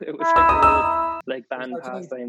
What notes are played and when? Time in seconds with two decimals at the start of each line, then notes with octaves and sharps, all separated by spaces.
0.21 E4
0.36 E6
0.49 D#4 D#6
0.63 E6
0.82 E4